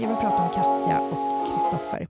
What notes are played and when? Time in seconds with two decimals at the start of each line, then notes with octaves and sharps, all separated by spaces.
0.02 C#3 F#3 A3 F#4
0.30 F#3 A#3 C#4 D#5
0.63 C#4 F#4
1.39 F3 G#3 D4
1.64 G#3 C5 E5 F5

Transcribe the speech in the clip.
Jag vill prata om Katja och Kristoffer.